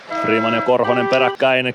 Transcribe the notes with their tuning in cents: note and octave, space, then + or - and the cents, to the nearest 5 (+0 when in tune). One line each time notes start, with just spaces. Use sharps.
E4 -40 E5 +40
G4 +0 B5 +0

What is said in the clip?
Freeman ja Korhonen peräkkäin.